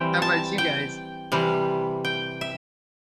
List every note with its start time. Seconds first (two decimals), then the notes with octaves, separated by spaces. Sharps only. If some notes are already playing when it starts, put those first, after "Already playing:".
Already playing: E3 G3 C4 G5
0.22 A5
0.58 G5
1.32 C3 E3 G3
2.05 G5
2.41 E5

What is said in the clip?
How about you guys?